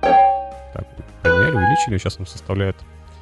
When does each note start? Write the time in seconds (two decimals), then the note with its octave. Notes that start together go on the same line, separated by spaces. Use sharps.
0.03 C#5 G5
1.25 B4 F#6
1.55 G#5